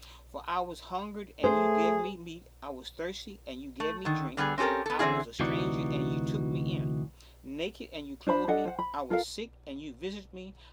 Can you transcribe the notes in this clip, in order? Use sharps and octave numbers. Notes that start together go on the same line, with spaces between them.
A3 G#4 C5
A3
D3 D#3
D3 G3 B3 G#4
C4 C#4 G4 A4 A#4
B3 A4
D3 E3 C4 F4 G#4
D2 C3 E3 D#4 F#4 D5
D4 C5 A5 B5
D4 A4 D#5 F#5
C5 F#5
B5
F4 A4 A#4 F5